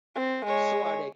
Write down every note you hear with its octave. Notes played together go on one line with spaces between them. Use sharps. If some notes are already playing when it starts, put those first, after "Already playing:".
C4
G#3 C#5